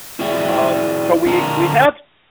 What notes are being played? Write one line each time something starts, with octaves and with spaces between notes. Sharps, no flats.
E4 F#4 G#4 D5 E5 G5
D3 D4 A#4 D#5 A5 A#5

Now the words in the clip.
Um, so we we have